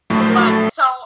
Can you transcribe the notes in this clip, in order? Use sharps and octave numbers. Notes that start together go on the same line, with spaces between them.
A#1 A2 F#3 A3
C5
A#4
F#4
A4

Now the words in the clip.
but so